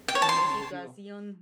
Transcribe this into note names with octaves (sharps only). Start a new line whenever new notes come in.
G5
C#5
A5
C6